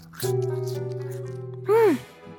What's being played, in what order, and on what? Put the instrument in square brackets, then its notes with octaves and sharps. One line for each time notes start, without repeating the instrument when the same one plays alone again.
[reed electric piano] B2 F#4 G4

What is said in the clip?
嗯，